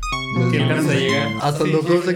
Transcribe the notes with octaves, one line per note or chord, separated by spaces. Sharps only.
D#6
C3 C#6
F3
C3
F3
A2 C6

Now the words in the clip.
Y Si así- alcanza a llegar. hasta el Sí, doctor se llegas.